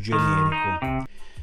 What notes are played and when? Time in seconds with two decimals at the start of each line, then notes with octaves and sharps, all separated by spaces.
0.12 D#3
0.52 D#4
0.82 C3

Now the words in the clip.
generico.